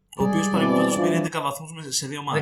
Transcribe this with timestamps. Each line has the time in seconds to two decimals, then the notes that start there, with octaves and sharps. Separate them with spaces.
0.20 G3 G#3 G#4 D5
0.53 B2 E3 C4 E4
0.97 E3 F3 D4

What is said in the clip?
Ο οποίος παρεμπιπτόντως πήρε 11 βαθμούς με- σε δύο μάτια.